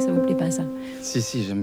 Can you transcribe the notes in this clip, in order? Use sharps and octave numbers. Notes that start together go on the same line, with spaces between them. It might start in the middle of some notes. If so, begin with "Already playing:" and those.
Already playing: C4
C4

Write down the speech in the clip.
ça vous plaît pas ça? Si, si, j'aime